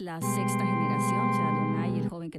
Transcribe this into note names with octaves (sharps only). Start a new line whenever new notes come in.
B2 F3 G3 G#3 G5 C6